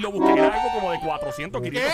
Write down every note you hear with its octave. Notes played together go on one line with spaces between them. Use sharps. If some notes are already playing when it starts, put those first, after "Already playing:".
G3 C#4 D#4 E4 F#4
C#4 D#4 G4 D#5 E5
F#5 G5 A5 A#5
G5
D5
B2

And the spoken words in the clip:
lo busqué, era algo como de 400, 500